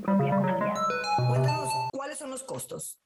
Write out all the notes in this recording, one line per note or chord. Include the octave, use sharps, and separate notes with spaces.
G3
C#3
G3
F#3
G#3
E6
B4
G#5
B2
C3
A5
A5